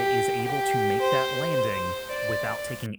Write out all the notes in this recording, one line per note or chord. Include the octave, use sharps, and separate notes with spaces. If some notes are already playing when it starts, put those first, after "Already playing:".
Already playing: G4
G4
C5
C5
D5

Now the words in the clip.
it is able to make that landing without taking